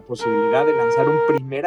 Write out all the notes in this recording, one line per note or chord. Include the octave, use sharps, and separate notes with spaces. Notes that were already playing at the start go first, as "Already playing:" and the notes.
A#4